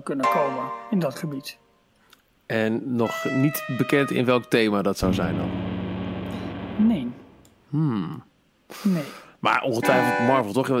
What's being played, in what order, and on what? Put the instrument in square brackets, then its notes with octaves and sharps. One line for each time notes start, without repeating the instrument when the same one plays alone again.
[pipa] G3 A#3 D5 C6
[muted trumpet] E5
D#5
[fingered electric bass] C2 F#2 A2
[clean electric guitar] D4 F#4 D5 [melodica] B4 G5 G#5